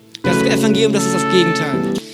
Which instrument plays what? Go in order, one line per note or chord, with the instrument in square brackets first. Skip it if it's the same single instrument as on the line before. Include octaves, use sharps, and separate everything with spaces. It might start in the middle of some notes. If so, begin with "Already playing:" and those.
[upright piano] C#3 F#3 A3 [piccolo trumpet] B4
[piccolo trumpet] A4
[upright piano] E3 G3 B3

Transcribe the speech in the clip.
Das Evangelium, das ist das Gegenteil.